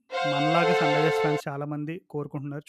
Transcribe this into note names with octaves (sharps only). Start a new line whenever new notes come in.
C5 F5 F#5
A4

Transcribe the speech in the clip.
మనలాగా సన్‌రైజర్స్ ఫ్యాన్స్ చాలామంది కోరుకుంటున్నారు.